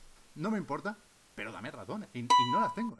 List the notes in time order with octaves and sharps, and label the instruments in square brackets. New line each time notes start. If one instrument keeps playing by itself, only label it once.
[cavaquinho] B5